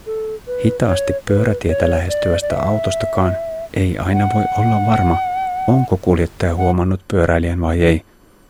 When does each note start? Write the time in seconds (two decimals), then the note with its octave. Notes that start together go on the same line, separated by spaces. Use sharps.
0.06 A4
0.47 B4
0.88 C#5
1.28 B4
1.69 C#5
2.09 D5
2.42 D5
2.51 E5
4.13 F#5
6.58 F#5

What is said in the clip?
Hitaasti pyörätietä lähestyvästä autostakaan ei aina voi olla varma, onko kuljettaja huomannut pyöräilijän vai ei.